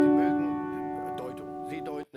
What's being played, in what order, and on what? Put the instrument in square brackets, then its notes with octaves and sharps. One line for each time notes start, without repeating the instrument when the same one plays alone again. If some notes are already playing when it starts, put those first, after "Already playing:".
Already playing: [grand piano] D4 F#4